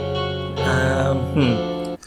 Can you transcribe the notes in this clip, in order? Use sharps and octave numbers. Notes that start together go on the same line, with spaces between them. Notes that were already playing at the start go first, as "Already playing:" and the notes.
Already playing: F2 C#3 F#3
F#4
F2 C#3 F#3 A4
D2 D3 F3